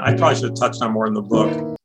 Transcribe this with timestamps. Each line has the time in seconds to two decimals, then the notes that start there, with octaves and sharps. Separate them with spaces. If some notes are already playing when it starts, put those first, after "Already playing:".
0.06 A#2 G#3 C#4 F#4
1.32 D#3 A#3 E4 B4 D#5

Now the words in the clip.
I probably should have touched on more in the book.